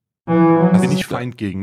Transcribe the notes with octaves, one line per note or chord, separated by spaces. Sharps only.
E3
F#3